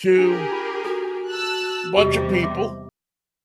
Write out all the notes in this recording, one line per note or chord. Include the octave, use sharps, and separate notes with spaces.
D4 G4 G#4 A#4
F4
F#4 A4
A5 E6 F#6
E2 C3 G3 G4 D#5
E5 C6 D6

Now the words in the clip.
to a bunch of people